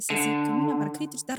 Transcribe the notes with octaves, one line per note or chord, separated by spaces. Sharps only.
D3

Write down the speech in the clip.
să zic, nu neapărat critici, dar